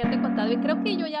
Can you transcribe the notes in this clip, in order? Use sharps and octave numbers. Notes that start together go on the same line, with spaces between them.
G3 A#3 B3 C#4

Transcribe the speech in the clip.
ya te he contado y creo que yo ya